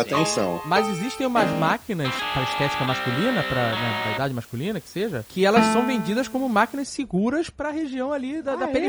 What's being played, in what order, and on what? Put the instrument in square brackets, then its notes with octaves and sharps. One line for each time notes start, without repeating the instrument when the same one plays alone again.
[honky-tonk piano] G#4 D#5 A5 C6 C#6 D#6
A4 G5 D#6
D#3 G#3 A#3 C4 D4 D#4
[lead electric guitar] E3 C4
D4 G#4
G3 C4
F#3 D#4
[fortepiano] A3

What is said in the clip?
atenção. Mas existem umas máquinas para estética masculina, para na vaidade masculina, que seja, que elas são vendidas como máquinas seguras para a região ali da, da Ah, pele é?